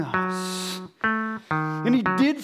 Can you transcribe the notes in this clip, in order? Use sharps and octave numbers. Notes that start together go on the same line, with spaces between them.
F#3
A3
D#3
F#3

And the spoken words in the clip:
us. And he did